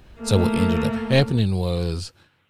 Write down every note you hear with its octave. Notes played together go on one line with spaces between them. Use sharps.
A3 A#3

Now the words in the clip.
So what ended up happening was